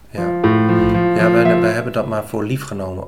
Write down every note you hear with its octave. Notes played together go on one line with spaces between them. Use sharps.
F3
A2
F3
F3
F3
F3 E5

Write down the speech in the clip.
Ja, ja we, we hebben dat maar voor lief genomen.